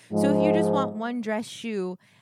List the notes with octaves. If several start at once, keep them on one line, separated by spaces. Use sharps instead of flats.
G#2 F3 G#3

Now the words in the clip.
So if you just want one dress shoe,